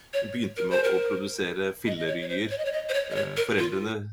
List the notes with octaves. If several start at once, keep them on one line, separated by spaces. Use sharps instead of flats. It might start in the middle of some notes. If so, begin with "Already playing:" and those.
C#5
A#4
C5
A#4
D#5
D#5
C#5
C#5
C5
C#5
D#5
C#5
D#5
C5
C#5
D#5
C#5
A#4
F4